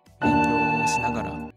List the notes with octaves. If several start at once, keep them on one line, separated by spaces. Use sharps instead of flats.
D#2 D4 A5 F#6